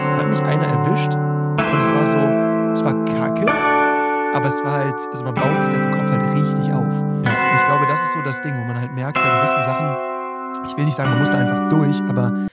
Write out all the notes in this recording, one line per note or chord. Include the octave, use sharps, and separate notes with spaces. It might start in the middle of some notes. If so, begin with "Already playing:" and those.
Already playing: D3 F#3 C4 F#4 C5
E3 A3 E4 G4 C5
D4 F#4 A4 D5
D3 G3 C4 G4
B3 F#4 C5
C4 F#4 C5 E5
G3 D4 F#4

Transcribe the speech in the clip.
Dann hat mich einer erwischt und es war so, es war kacke, aber es war halt, also man baut sich das im Kopf halt richtig auf. Ja. Und ich glaube, das ist so das Ding, wo man halt merkt, bei gewissen Sachen, ich will nicht sagen, man muss da einfach durch, aber